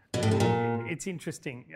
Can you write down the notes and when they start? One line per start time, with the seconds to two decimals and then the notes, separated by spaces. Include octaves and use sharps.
0.14 B2
0.23 A2
0.31 C3
0.40 A#2